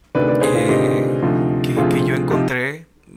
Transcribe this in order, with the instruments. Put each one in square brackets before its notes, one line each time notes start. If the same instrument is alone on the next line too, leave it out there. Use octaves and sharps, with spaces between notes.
[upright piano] D2 C3 D#3 B4 D5
B4 D5
G#4 C5
F4 G#4
D2 C3 D#3 D#4 G4
D2 C3 F3
D2 C3 F3 F4 G#4
C3 F3 D#4 G4